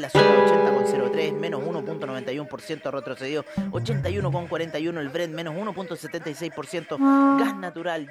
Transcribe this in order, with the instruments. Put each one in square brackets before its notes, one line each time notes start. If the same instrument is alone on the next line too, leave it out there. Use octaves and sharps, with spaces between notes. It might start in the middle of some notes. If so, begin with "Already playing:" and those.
[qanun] G3 G#3 B4 G#5
[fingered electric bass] G3
A#2
C#3
F#2
C#3
[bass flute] C#4